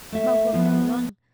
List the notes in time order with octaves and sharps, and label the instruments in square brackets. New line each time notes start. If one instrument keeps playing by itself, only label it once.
[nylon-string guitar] A3 E5
[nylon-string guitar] F3 E4 [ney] B3